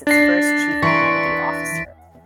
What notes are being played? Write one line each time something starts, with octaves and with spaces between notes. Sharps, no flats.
D4 A6 A#6 C7
E3 A#5 C6 C#6 B6 D7